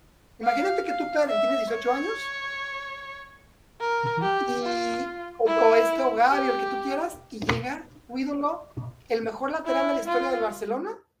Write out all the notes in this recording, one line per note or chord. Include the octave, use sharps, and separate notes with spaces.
F5
F5
E5
C#5
A#4
G4
F4
E4
G4
E4
F4